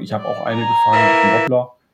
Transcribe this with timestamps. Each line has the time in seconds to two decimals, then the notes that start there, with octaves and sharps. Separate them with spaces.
0.19 D5
0.49 G#5 A#5
0.93 E3 A#3 E5